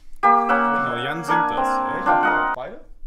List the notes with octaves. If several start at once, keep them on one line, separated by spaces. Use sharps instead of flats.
A#3 G4
A#3 C#4 F#5 E6
D4 A#4 G#5
C4
D4 F4 G5
A#4 D#5 F#5